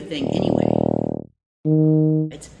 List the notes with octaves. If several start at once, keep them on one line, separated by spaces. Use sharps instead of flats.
D#1
D#3